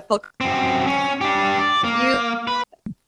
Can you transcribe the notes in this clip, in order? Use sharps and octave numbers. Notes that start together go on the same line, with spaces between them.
F#2 C4
C#4
D4 G4
D5
A#3
B4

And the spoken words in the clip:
feel you